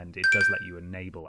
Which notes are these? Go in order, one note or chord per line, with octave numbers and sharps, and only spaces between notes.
G6
D7
G6